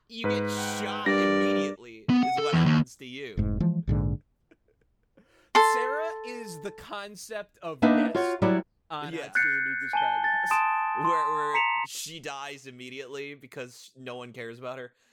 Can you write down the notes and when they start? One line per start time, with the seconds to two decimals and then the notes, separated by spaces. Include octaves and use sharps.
0.24 G#2 B4
0.56 F#5 G5
1.06 G2 A#4 D5 A#6
2.10 B3
2.23 F#5
2.38 A4
2.53 E2
2.66 D#2
3.37 F1 G#2
3.60 E3 F3 G#3
3.87 A#1 G#2 D3
5.55 A4 C6
7.82 A#3 B3 D4 D#4 B4 E5
8.15 F4 F#4 C#5
8.42 F#3 G3 E4 B4 C#5 D5
9.35 F#6 G6 A6 C7 C#7
9.93 G#5 A5 G7
10.24 A6
10.51 A5 C6 D#6 D7 E7
11.05 C6
11.54 A#5 B6 C#7 E7 F7